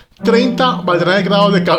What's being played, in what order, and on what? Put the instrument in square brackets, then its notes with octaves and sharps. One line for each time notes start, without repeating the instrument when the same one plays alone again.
[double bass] G3
F3
D#3
F3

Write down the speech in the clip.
30 valdrá el grado de